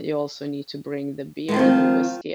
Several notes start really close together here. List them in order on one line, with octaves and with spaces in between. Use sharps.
G#3 A3 D#3 C4 F3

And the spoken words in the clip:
you also need to bring the beer, the whiskey,